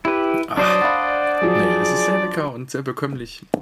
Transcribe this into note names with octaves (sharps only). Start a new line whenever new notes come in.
E4 G4 B4
F#3 D4 C5 D5 D#5
F5 F#5 B5 A6
F3 F#3 G#4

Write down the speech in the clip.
Ah, nee, das ist sehr lecker und sehr bekömmlich.